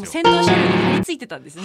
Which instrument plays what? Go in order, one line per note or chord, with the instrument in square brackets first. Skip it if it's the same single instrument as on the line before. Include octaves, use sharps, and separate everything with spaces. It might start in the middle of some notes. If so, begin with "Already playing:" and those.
[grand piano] F3 G7 [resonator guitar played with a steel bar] A#4
[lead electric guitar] A2 F#3 [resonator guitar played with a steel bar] G#3